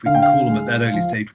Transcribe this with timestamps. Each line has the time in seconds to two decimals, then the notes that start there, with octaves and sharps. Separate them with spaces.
0.05 D3 F5
0.15 G5
0.22 F5
0.50 G#3
0.94 F3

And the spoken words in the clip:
we can call them at that early stage